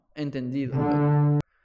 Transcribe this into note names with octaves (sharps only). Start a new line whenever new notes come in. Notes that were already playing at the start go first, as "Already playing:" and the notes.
D3